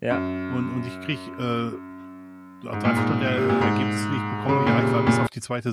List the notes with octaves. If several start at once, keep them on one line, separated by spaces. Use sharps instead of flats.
F#2
G#2
A#2
G#2
C3
A#2
G#2
C#3
A#2
C3
A#2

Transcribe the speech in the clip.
Ja, und, und ich kriege äh, drei Viertel der äh, Ergebnisse, die ich bekomme, ja, ich war bis auf die zweite